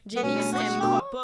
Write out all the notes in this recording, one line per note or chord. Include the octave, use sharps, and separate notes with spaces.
B3
B2 A3 C#4 D4
F#4
B2 A3 D4 G4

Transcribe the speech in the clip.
Jamie mais qui moi, serait mort? crois pas.